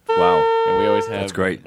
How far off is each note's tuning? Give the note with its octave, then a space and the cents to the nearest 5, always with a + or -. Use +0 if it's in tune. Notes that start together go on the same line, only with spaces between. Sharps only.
A#4 -45